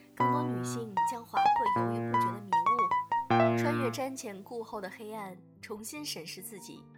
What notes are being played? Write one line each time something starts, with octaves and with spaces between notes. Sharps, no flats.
B2 B5
A#5
G5
G#5
A#5
B5
A#2
B5
A#5
C#6
C#6
B5
A#5
A#2 G5
E5